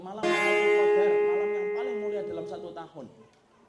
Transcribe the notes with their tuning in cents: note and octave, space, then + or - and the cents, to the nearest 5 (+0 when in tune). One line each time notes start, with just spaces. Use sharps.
G#3 +0 F4 +0